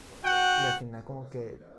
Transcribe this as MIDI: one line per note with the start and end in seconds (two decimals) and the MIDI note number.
0.24 0.76 66
0.24 0.76 78
0.24 0.76 79